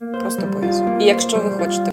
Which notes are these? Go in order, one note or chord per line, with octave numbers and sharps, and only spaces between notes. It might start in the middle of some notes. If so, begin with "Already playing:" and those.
Already playing: A#3
C5
G3
F4
A#3
C5
G3
F4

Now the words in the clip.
Просто поезію. І якщо ви хочете